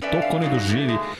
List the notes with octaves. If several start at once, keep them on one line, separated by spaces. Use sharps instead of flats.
C#4 D4 A4 B4 D5 E5
F5
B2 F#3 D#4
F#4
A3 A#3
G#3